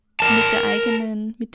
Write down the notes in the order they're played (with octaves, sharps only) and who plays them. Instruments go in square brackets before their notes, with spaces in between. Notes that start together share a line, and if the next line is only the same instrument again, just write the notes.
[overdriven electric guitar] A#4 A5